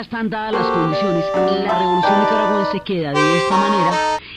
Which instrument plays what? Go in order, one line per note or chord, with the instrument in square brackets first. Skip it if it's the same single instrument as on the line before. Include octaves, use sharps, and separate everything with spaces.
[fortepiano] A#3 [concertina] F#4 A4 C5 [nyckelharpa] G4
[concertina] D5
[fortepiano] F#2 D4 F#4
[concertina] F4 [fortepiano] E5 [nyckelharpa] A5
[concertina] D#4 B4 D5 [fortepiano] G4 G5
[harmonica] G4 C5 D6
D#3 C#4 A#5
D#4 A4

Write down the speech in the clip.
están dadas las condiciones. La revolución nicaragüense queda de esta manera